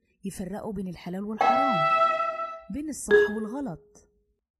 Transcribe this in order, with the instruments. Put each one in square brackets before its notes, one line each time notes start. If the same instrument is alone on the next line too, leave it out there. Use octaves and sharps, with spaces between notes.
[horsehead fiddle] E5 [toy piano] G5
[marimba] G#4